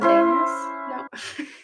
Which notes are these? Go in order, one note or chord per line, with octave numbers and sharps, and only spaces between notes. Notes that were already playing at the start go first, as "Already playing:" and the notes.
C#4 E4 C5